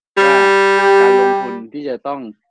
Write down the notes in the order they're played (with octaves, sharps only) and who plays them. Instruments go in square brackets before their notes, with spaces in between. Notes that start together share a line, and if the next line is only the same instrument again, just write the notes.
[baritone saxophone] G3
[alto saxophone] G4